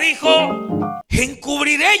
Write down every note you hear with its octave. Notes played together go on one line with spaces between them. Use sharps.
C4 C#4 F#4 A#4 C5
F3 C#4 C5 D#5 G#5 C7
G3 A3 D#6
G#2 D3 D#3 F3 G#3
F5 F#5 C#6 D6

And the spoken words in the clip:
dijo, encubriré